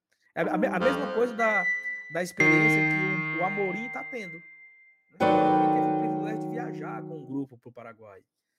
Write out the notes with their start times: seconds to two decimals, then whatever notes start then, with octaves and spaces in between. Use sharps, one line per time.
0.44 D#4
0.63 G3
0.80 F2
1.39 B6
2.40 D#3 C7
5.20 D#3 F#3 A4 B4 C5 D5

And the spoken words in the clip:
É a, a mesma coisa da, da experiência que o, o Amorim está tendo. Né? O Amorim teve o privilégio de viajar com o grupo para o Paraguai.